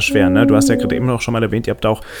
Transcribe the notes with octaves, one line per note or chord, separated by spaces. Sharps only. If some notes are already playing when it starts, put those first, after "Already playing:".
C#4
B3